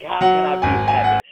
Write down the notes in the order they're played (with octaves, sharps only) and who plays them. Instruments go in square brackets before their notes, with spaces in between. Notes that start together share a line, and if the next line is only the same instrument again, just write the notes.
[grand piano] F#3 F#5
G#1 G#5
G#5
F#5